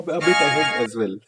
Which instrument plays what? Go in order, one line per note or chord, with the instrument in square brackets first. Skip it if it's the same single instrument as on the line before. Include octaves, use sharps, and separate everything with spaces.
[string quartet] D#5 F5 G#5 C#6 F6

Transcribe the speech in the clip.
a bit ahead as well.